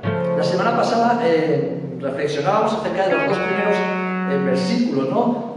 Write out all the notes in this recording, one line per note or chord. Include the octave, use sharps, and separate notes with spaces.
C#3 F3 A3
C#4
F#3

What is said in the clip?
la semana pasada eh, reflexionábamos acerca de los dos primeros eh, versículos, ¿no?